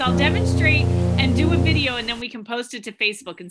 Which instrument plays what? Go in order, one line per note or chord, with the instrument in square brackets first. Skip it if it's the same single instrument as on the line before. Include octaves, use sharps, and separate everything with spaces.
[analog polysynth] F2 A#2